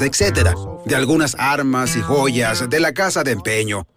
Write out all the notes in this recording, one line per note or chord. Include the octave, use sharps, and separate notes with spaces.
G2
F2
G2
F3
E3
F3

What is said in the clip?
etcétera, de algunas armas y joyas de la casa de empeño.